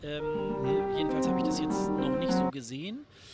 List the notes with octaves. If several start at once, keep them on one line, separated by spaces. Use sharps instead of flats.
A#4
G3
G3
G4
G4
D#4
C4
F#3
D#3
D#3
G3
D#3
C4
C4
F#3